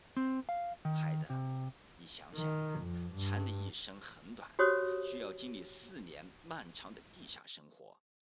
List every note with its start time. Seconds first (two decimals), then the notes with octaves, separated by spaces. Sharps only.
0.17 C4
0.49 F5
0.85 D#3
1.30 C3
2.35 D#3
2.80 F2
3.13 G2
4.59 F#4 G4 C5 C#5 D#6